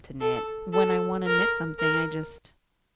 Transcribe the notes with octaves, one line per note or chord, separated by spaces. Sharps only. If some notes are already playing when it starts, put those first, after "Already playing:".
A4
A4
A#4
A#4